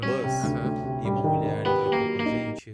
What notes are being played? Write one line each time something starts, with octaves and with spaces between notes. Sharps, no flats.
G3 C#4
C3
D2
D2
C3
G3
D#3
D#3
B3 G4
G4
A#3
F#3
A#3
D#4